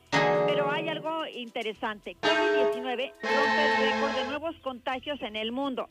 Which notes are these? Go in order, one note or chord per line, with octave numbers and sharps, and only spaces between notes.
D3 E3 F#3 A#3 D#4 G#4
A3 D#4 G#4
A3 A4 C5 G#5 A#6